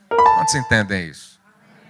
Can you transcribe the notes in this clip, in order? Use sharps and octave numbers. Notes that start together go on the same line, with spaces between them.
A#4
B5
A5